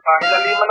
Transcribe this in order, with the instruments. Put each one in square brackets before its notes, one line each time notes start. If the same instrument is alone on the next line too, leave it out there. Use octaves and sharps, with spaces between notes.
[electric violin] F5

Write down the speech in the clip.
kailaliman